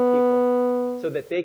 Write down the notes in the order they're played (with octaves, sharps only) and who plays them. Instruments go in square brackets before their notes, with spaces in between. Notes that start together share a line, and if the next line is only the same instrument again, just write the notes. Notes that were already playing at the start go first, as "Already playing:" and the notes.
Already playing: [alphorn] B3